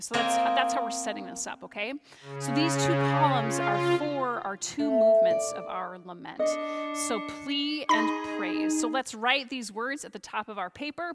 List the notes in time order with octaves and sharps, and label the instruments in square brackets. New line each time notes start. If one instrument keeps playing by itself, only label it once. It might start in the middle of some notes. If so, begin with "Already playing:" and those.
[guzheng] A#3 C4 C5 D#5 G#5
[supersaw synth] C#3
F4
[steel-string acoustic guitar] A3
D5
[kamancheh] D4 [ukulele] D#5 [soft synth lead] C#7
[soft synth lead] D#4 [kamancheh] G#4 [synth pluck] B5 A#6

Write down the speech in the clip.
So that's how, that's how we're setting this up, okay? So these two columns are for our two movements of our lament. So plea and praise. So let's write these words at the top of our paper.